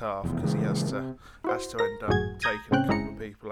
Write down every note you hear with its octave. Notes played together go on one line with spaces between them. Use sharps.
F1 E2
A#1 C#3 E3 G#3
C3
E4 F#4 C5
A#4 A#6
G#1 F#2 A2 F#4 G#4 G#6
A#5 D#6 G6 G#6 A#6 D#7
A2 C#3 C4 C#4 G5 F#6
G1 G#3 E4 G#4 A#5 C#7